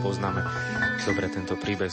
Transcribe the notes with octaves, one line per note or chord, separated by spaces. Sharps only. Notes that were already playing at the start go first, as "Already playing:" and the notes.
Already playing: B2
B2 E6
F#6
E6
F#6
A3
F#6
A6
D4 B6
D4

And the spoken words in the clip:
poznáme dobre tento príbeh